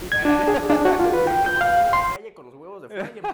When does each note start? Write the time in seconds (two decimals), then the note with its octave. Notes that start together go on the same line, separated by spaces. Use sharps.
0.12 G#6
0.25 D4
0.48 G#4
0.70 D4
0.85 F#4
0.99 F4
1.13 B4
1.27 G5
1.46 G6
1.61 F5
1.93 C6